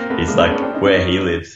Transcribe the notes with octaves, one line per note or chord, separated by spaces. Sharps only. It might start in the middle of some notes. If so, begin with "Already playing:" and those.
Already playing: A#3 C4
A3 B3
G#3 A#3
A3 B3
B3 C#4
C4 D4
C#4 D#4
C#4 D#4
C#4 D#4